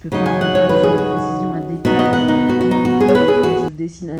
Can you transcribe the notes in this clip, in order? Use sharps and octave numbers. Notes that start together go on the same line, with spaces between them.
C#3 F#3 D#4
G#5
F#5
C#5
B4
G#4
F#4
B2 B3 D#4 F#4
D#5
F#5
D#4
F#4
F#4
D#4
F#4
G#4
C#5
B4
G#4
F#4